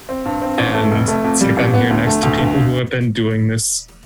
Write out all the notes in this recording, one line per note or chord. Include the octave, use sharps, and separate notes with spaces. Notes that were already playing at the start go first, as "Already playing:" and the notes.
C4
G2
C4
A1
A3
F1
A3
F2
G3
A1
B3
D2
A3
D2
G1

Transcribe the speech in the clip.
And it's like I'm here next to people who have been doing this